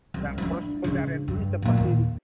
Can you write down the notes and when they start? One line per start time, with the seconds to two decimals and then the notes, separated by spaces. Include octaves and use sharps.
0.14 C2
0.38 D4 E4
0.84 C#3 D4
1.28 G2
1.62 A#2 A#3
1.77 D#2